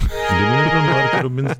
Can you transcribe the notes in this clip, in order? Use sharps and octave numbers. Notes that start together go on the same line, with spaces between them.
G#4 A#4 D#5